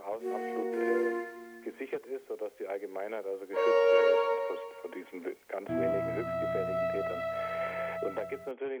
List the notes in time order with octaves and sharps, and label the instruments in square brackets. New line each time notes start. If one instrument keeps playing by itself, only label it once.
[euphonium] A#3 [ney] F#4
[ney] F4
[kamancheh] A#4 C#5
[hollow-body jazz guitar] F2 B2 E4 [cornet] E5